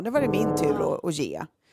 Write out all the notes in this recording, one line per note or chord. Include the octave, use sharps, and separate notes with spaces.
B1 G#2 D3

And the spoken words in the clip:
Nu var det min tur att, att ge.